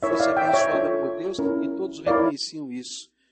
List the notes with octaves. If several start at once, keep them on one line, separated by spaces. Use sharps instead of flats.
E4 A#4 C#5 E5
D5 F5
E5 G5
C#5 E5
D4 F4 A4 C#5
C#4 E4 A#4
E4 A#4 C#5 D5 F5